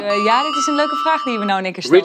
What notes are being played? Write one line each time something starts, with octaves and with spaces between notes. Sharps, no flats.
D6
D#6
E6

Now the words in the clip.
Uh, ja? dit is een leuke vraag die we nou in één keer stellen.